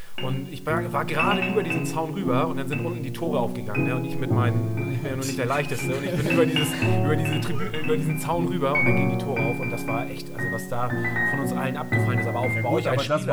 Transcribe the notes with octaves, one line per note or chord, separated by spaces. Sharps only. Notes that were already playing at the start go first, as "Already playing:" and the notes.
C#3 F#3 F7
A#2 F3
B2 F#3 E7
F7
E7
C#3 E3 E7
C3 F3
A#2 F3 E7
B2 F#3
C#3 E3 D#7
A2 F3
C#3 F3 D7
C3 F3 E7
D#7
C#3 F3 D7
C3 E3 E7
F7
A2 F#3 E7
E7
A#2 F3 F7
F7
C3 D#3 F#3 E7
D7
C3 F3
C#7
A#2 F#3 D7
C#3 F3 D7
D7
C#3 F3 D7
C#3 F#3 A#6
A#2 F3 A6
B6
A#6
B2 F#3
A2 F#3 B6
B6
A2 E3 C7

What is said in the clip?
Und ich war, gerade über diesen Zaun rüber und dann sind unten die Tore aufgegangen. Ne? Und ich mit meinen, ich bin ja nur nicht der Leichteste. Und ich bin über, dieses, über, diese Tribü über diesen Zaun rüber und dann gehen die Tore auf. Und das war echt, also was da von uns allen abgefallen ist, aber auch Ja bei gut, euch aber als das Spieler.